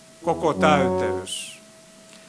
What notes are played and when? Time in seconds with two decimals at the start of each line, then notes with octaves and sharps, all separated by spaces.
0.24 E2 E3
0.54 F#2 F#3